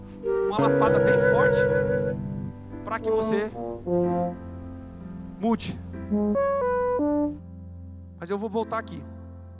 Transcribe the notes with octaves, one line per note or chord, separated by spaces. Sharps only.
G4 A#4
C#3 A#4 B4 C#5
G1 C2
A3
A#2
F3
G#3
C#5
B4
D4